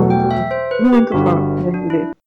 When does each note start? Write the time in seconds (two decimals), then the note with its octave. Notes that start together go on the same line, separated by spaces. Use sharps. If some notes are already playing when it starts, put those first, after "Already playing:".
Already playing: E2 B2 F#3 A3
0.10 G5
0.31 E5
0.51 C5
0.71 B4
0.93 G4
1.12 G1 G2 D3 F#4
1.74 D4
1.90 E4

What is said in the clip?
muito, muito, muito fã de RBD.